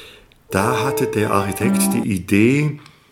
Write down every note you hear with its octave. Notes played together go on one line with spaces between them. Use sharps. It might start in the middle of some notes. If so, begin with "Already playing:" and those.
D#4 A4
A3 D#4 G4
G3 C#4 E4